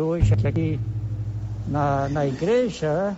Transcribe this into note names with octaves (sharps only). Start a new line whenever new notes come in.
A#1 G#2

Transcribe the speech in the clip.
hoje aqui na, na igreja